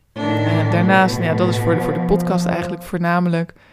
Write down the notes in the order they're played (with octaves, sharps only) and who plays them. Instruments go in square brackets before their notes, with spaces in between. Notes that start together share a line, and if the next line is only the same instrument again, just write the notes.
[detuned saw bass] A2 [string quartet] D#3 D4
[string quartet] B2
[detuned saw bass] F3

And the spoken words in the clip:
Uh, daarnaast, nou ja, dat is voor de, voor de podcast eigenlijk voornamelijk.